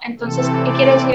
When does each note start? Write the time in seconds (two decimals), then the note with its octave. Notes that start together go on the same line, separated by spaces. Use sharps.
0.19 C3 E3 A3 C4 A4
0.59 D5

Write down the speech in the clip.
Entonces, ¿qué quiere decir